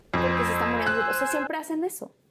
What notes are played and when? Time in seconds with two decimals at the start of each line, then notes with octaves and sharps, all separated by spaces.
0.14 F2 C5 G#5 E6
0.86 F#6